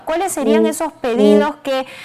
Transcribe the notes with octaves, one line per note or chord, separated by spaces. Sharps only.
A3
G#3